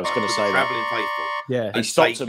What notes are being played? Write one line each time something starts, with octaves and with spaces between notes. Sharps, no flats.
D5 A#5 C6 C#6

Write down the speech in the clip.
was going to say traveling faithful. Yeah, he stopped them.